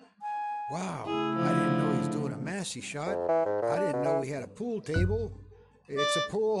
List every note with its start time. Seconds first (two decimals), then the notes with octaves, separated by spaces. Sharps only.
0.22 G#5
1.06 C#3 A3 E4 G#4
1.36 D3 F3
3.06 F2
3.29 E3
3.45 G#2
3.62 A#2
3.77 D4
3.93 B2
4.05 E3
4.94 G#1 F#2 F#6
5.97 D5